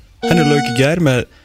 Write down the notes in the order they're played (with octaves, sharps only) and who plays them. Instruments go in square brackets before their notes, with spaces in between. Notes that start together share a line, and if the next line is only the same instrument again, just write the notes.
[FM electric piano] A#3 [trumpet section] F#5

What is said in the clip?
Henni lauk í gær með